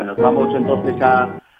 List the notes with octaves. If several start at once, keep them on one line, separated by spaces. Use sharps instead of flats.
C3 F3 A#3 D4 A#4
G#4
G2 D#3 F#3 G4
F#4
G2 D#3 F#3 G4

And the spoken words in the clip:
Nos vamos entonces a,